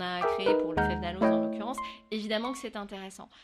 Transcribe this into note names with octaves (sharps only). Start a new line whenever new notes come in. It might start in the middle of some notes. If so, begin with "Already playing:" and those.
G#4 A#4 E5 G5 D6
D#4 A#4 B4
D#2 G#3 F#5 A#5 F6 G6
A3 E4 C#5 D#5 G5
C6
C#6